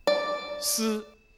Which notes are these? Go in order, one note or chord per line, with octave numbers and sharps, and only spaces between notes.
D5